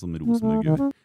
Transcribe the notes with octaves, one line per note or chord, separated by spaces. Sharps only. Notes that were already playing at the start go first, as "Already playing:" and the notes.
A#3
A3
D#3
C#4